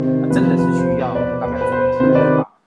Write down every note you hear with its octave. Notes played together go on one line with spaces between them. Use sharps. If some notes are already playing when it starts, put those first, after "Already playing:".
Already playing: C3 D#3 C5
C3 F3 B4
B4
C5
B2
B4 D5
B2 B4
C5
B4
C5
C3 D#3 C5
B4 D5